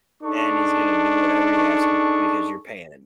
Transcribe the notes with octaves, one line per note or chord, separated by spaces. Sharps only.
D4 D#4 G#4 A4 C#6